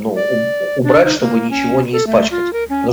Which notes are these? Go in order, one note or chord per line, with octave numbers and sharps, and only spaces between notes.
D5
D4
D#4
A#3
C#4
A4
A3
F4
A#4
C#4